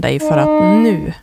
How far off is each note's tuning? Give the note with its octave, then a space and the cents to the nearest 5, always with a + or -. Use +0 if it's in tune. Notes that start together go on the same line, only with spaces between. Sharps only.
D#4 -30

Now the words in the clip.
dig för att nu